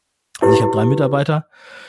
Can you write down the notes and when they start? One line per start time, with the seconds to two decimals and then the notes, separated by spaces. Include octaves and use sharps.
0.42 E4 G4 B4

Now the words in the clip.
Also ich habe drei Mitarbeiter,